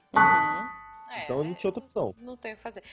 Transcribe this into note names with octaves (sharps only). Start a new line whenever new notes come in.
A5 C#6 D#6 F#6 B6